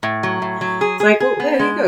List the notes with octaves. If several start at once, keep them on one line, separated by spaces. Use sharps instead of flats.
A2
F#3
A2
F#3
G#4
G#4
G#4
B3
G#3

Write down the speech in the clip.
It's like, well, there you go.